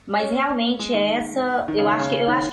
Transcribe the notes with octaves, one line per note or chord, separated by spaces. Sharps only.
C#4
G#3
D#3
D#3
C#3
C#3
D#3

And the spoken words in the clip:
Mas realmente essa, eu acho que eu acho